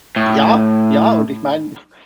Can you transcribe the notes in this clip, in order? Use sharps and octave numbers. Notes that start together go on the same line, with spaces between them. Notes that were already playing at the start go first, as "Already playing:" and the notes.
A2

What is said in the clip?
ja, ja, und ich meine,